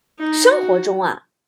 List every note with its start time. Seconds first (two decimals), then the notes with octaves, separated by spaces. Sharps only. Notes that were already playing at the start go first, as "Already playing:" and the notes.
0.19 D#4
0.49 F#4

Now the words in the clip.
生活中啊，